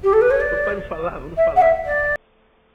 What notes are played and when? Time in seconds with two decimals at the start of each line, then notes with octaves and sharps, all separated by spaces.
0.03 G4
0.13 A4
0.21 B4
0.30 C#5
0.40 D5
1.37 E5
1.56 F#5
1.61 E5
1.85 D5